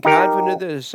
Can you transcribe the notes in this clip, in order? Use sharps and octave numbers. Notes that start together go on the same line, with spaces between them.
D#4 G4 A#4